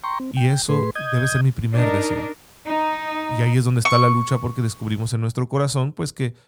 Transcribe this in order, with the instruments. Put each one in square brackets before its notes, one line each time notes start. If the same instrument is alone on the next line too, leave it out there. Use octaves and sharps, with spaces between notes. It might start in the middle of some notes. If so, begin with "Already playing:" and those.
[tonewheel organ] G5 A#5 C6 C#6
C4
G5
A2 A3 G#4 B4 C6
D#5 D#6 G6 G#6
[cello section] D4 D#4 A#4
D#4
[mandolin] C#6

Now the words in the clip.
y eso debe ser mi primer deseo. Y ahí es donde está la lucha porque descubrimos en nuestro corazón pues que